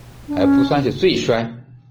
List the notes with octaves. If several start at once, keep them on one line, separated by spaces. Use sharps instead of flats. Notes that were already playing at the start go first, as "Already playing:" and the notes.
D4
C#4